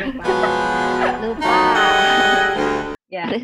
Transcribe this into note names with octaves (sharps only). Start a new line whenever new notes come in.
B2 F3 F#3 G#3 B3
D#3 F3 F#3 A3 D#4
G3 G#4 A4 D#5 F#5
D2